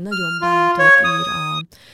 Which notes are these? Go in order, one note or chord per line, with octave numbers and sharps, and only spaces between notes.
F6
F4
C#5
D#6